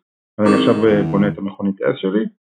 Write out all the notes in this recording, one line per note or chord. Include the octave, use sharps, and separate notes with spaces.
D#3 C4 E4 G#4 D6
E2 D#3